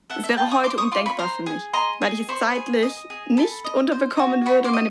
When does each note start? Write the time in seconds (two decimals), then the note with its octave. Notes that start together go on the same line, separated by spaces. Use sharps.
0.10 A4 E5 F#5
0.23 E5
0.37 F4 G5 A5
0.51 C#6 D#6
0.64 C5 C6 D6
0.78 C#6 D#6
0.92 F4 C6 D6
1.06 B5 C#6
1.19 C5 A#5 C6
1.46 G#4
1.73 D#5 A#5 C6
2.02 G#4
2.29 C5 B5 C#6
2.56 G#4
2.83 D#5
3.10 G#4
3.37 A4 A5 B5
3.64 D#5
3.92 C5
4.19 F#4
4.46 F#4 B5 C#6
4.64 C6 D6
4.73 D#5